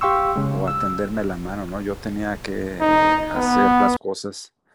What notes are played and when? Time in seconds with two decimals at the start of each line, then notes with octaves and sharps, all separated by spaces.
0.01 G4 F5 G5 C6 C#6 E6
0.36 C#3 G#3
0.68 E6
2.81 D#4
3.36 B3